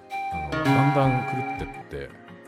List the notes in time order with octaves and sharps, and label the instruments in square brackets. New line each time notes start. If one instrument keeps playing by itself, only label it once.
[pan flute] G5
[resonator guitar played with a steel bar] D#3
[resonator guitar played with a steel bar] C#3 [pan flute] G5